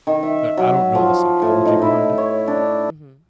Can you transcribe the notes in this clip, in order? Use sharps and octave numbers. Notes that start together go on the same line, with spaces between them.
D#3
E5
F#3
F3
A2
D#4
E4
C#5
D4